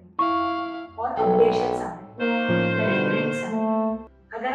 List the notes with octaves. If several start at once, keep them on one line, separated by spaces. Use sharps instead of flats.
E4 F5 C#6
B1 A4 G5
D#3 A#3 C5
A2 F3 C#4
B2 D3 G3 F4 B4
A#3
A3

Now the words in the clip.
है। और अपडेशन आ रहे नए ट्रेंड्स आ रहे अगर